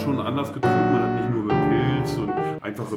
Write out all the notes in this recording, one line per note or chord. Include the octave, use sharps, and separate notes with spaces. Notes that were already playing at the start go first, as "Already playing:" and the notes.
Already playing: G2 E3 A3 D4
A#1 A#2 F#3 F#4
E1 D2 D3 F3 G4
F#4
D#3 G4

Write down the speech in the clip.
schon anders getrunken. Man hat nicht nur mit Pilz und einfache